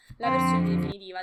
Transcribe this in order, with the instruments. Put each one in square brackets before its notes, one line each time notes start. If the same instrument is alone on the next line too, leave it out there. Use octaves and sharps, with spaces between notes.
[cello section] F2 D3 F3 [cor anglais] C4